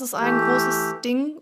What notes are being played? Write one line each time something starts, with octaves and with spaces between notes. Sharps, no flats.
E3 A3 G4